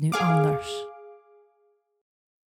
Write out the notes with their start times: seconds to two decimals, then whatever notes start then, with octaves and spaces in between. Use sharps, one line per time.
0.12 G#4 F5 D6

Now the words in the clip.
nu anders.